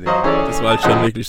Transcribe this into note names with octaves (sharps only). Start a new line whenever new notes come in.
F#3 F#4 C5 D#5 F5
E3 C#4 G#4 A4 C#5 D5
A5 D#6
A1 F#2 F3 G#4 D#5 F#5